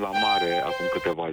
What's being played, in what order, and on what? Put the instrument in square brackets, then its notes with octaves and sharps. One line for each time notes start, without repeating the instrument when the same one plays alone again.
[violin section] G5
C5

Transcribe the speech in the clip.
la mare acum câteva